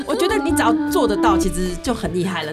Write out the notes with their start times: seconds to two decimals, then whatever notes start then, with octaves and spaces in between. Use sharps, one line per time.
0.16 G4
0.32 C#4
0.49 D4
0.63 D#4
0.77 D4
1.14 E4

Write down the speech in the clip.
我觉得你只要做得到，其实就很厉害了。